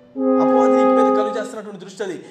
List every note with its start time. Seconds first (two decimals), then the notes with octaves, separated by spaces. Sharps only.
0.18 C4 G#4